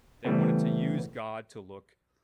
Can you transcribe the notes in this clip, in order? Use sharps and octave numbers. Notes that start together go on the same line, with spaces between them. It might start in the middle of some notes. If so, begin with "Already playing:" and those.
C#3 E3 G3 A3 B3 C4